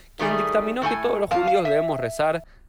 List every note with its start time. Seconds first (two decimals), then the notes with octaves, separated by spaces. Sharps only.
0.19 D#3 G3 A3 G#4
0.82 A2 A3 A4 G#5
1.31 F2 F5 A5
1.47 F5
1.65 E5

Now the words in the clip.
quien dictaminó que todos los judíos debemos rezar